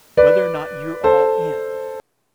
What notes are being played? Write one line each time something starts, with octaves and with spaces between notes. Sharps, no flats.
B4 D5
A4 C5